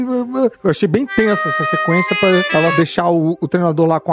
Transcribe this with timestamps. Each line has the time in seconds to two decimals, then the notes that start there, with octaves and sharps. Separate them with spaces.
1.08 G4
1.26 D#5
1.62 D#5
1.91 C6
2.08 G#4
2.33 D5
2.49 E4
2.66 C#5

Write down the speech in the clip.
e- Eu achei bem tensa essa sequência pra ela deixar o, o treinador lá com